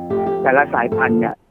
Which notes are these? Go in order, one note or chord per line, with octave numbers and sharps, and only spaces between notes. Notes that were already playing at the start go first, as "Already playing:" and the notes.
Already playing: F2
A3 G4
F3 G4
D3
F2
A3
F3 A4
D3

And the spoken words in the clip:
แต่ละสายพันธุ์เนี่ย